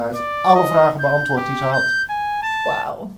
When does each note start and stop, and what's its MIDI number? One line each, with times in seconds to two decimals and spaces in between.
0.15 0.53 74
0.55 0.88 75
0.99 1.32 91
1.37 1.70 67
1.72 2.02 91
2.09 2.39 80
2.43 2.81 81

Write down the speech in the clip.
Hij heeft alle vragen beantwoord die ze had. Wauw.